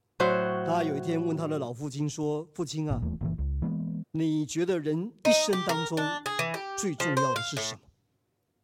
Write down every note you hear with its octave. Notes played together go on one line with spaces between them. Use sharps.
A2 F#3 F#4 C5
G#1 A#2
D#1 E2 A#2 A3
F#1 A#2 E3
C#2
E3 G#3 A#3 B3
D#4
G4
A#4
D4
G#4
E3
G4
F3
C5
F5
A2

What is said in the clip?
他有一天问他的老父亲说：“父亲啊。”你觉得人一生当中最重要的是什么？